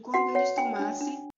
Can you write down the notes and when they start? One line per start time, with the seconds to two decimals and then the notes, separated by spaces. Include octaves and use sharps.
0.14 F#4 F#5
0.35 C#5 F#5
0.57 D4 G5
0.79 D4
1.01 D4